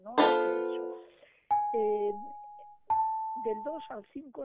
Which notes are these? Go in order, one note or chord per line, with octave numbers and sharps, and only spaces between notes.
B3 F4 A4 B4 C5
G#5
A5